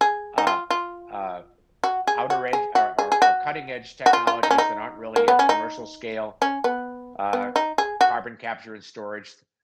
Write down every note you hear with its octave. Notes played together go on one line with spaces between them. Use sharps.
G#4
D#4
F4
F4
F#4
G#4
F#4
G#4
F#4
G#4
G#4
F#4
F#4
F4
F4
D#4
C#4
D#4
A#3
B3
C#4
D#4
C#4
B3
B3
D#4
G#4
F#4